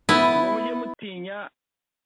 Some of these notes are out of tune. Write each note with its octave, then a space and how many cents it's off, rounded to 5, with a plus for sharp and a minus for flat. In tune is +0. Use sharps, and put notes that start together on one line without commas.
B3 +15 E4 +0